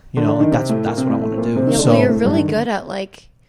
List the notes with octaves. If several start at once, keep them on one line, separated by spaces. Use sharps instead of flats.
D3 D4
D3 D4
D#3 D#4
C3 C4
A2 A3
A#2 A#3
C3 C4
A2 A3
A2 A3
C4
A#2 A#3
C3 C4
D#3 D#4
D3 D4
C3 C4
A2 A3
G2 G3
D#3
D3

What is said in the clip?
You know, like that's that's what I want to do. Yeah, so well, you're really good at like